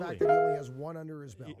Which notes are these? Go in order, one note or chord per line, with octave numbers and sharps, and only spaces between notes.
G#4 E5 F5